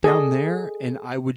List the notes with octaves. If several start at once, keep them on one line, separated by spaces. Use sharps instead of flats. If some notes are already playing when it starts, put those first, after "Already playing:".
G#4 A4 D5 D#5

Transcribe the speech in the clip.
down there and I would